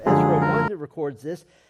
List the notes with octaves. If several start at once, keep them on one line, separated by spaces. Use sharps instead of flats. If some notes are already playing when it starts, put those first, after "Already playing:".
F#2 D3 F3 G#3 G#4
A#4